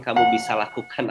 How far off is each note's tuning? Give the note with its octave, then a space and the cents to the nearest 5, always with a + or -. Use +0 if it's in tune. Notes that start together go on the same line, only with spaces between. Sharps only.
F#5 -30